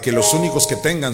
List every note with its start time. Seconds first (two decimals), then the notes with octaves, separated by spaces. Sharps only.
0.13 D#5
0.16 G#4
0.20 A#5
0.23 G#5